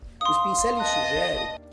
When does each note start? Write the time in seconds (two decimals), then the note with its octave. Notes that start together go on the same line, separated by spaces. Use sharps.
0.21 F5 C6 D#6
0.80 D#5 A5 D#6 F#6